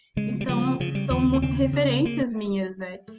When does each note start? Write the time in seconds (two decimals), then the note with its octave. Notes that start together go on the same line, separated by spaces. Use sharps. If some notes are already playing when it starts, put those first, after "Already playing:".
0.16 C#3 G#3
0.41 G3
0.49 C#3 F3
0.80 C#3 F3
0.95 G3
1.10 D#2 F3
1.33 A#3
1.42 C#3 C4
1.73 C#3
2.05 C#3 A#3